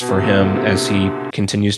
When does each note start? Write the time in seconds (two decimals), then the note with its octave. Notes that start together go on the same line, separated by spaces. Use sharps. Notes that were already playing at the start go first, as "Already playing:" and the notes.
Already playing: B2
0.09 C3
0.24 A#2
0.40 D3
0.55 C3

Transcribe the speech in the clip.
for him as he continues